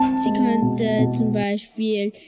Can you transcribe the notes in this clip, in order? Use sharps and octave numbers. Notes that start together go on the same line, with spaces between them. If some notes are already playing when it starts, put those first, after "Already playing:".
Already playing: C4 A5
G#3
B2
B2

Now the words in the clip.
Sie könnte zum Beispiel